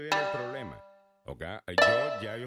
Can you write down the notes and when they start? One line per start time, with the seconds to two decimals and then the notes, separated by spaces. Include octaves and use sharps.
0.12 G3
1.78 D5 E5